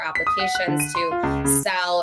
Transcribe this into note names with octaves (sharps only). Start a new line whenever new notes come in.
B6
D#6
F#5
F#6
D3
D#7
C6
F4
C#2
C#3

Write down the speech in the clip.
applications to sell